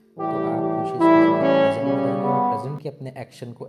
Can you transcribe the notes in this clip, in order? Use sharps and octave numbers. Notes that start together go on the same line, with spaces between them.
A2 E3 G3 G4
G4
A2 E3 G3 E4
C#4
C#3 G3 C#4
B3